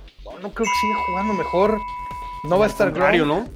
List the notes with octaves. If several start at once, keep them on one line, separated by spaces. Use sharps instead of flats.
B5 C7 C#7 E7